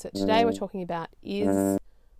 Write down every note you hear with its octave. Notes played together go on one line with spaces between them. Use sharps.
G2
G2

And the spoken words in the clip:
So today we're talking about is